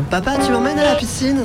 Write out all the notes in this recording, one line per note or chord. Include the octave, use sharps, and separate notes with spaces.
C#4 G4
D4 D#4